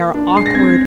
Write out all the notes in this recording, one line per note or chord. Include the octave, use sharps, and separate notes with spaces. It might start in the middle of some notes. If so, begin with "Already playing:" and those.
Already playing: A#3
D4
G#3 C7
A#6
C4 G#6